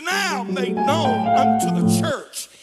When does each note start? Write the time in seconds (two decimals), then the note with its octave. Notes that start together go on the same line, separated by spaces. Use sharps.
0.10 G3
0.30 G3
0.48 F#3
0.68 A3
0.77 G#5
0.86 A2
1.05 A2 G5
1.25 A3 F5
1.34 F#5
1.44 A3
1.62 F3
1.81 A2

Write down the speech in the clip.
now made known unto the church.